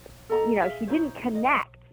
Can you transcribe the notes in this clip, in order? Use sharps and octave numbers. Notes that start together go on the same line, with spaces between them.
A4 D#5 A#5
G#4 E5 F5
D#4 E4 C5 C#5
D#5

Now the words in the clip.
you know, she didn't connect.